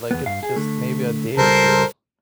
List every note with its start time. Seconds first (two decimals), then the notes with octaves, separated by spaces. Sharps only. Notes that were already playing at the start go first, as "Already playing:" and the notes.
0.11 E2 B3
0.26 G2 F5
0.43 G#4
0.56 D3 A3
1.37 C#2 G3 A4 A#4 C5